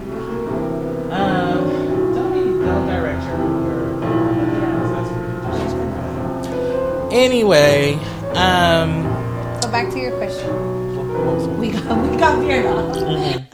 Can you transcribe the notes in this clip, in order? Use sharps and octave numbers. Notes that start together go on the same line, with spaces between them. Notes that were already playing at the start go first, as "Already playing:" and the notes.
Already playing: C2 B2 G3 G#3
A3
A#3
D2 C3 E3 G3 A#3
B3
G1 G2 D#3 F#3 C4
D4
C#4
D4
B1 B2 G3 E4
F4
F#4
F1 E2 C3
F2 C3 D#3 G3 E4
F4
B1 A2 F3 E4
D#4
D4
E4
B1 A#2 F3 F4
E1 D2 C3 F#4
C#2 C3 F3
B4
C5
F2 C#3 F3
A1 G#2 E3 G3 C#5
C#5
F1 E2 C3 E3 D5
D#5
A#1 A#2 G3
D5
C#2 B2 G3
C#5
D5
B1 B2 F#3 C#5
A#4
F2 C#3 E3 B4
E1 D#2 D#3 F#3
D2 C#3 E3 G3 B4
G4
F#4
F4
F#4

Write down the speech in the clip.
Yeah. Um, don't be, don't direct your your Uber and Lyft Yeah. drivers. That's rude and That's disrespectful. annoying. Anyway, um, So back to your question. wh- what was my? We got we got veered off. Mhm.